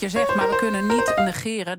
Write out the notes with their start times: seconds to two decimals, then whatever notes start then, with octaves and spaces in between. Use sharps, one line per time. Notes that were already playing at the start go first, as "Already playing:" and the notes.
0.16 C#5
0.29 C5
0.41 A#4
0.52 C5
0.90 A#4
0.98 C5
1.08 D#5
1.18 F5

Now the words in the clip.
je zegt, maar we kunnen niet negeren